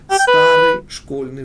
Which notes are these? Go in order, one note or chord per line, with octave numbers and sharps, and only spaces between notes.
G4
G5
B4